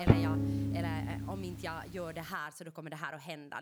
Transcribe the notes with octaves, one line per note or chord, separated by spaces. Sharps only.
D2 G#2 C#4